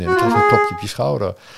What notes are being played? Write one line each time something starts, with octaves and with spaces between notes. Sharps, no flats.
F#4
F4
A#3
G#4